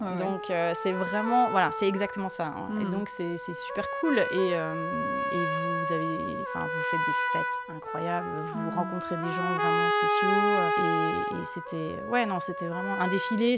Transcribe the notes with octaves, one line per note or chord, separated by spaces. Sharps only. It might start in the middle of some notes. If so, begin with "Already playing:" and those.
G#4
A4
B4
A4
A4
B4
C#5
B4
C#5
B4
A4
G#4
E4
F#4
G#4
B4
C#5
B4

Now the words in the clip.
donc, euh, c'est vraiment, voilà, c'est exactement ça. Hein. Et hmm. donc, c'est, super cool. Et, euh, et vous avez, enfin, vous faites des fêtes incroyables. Vous hmm. rencontrez des gens vraiment spéciaux. Et, et c'était, ouais, non, c'était vraiment un défilé.